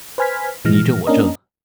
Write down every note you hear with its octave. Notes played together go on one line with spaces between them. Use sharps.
B4 C5 G#5 F6 G#6 B6
A#2 E3 F3 G#3 F6 A#6
A#3 C#4 D4 A#4 D#5